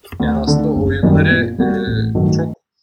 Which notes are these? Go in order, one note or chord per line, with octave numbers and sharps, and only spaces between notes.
D2
D3 A3
F#1
F#2 D#3 G3 A#3
A#2
G3 A#3 F#4
A1
G2 D#3 F#3 A3